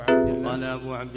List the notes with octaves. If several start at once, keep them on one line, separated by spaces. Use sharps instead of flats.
C4 F4 G4 G#4 B4 E5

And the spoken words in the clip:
عبد الله وقال أبو عبد